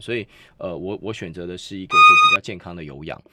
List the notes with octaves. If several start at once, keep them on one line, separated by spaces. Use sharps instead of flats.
D#6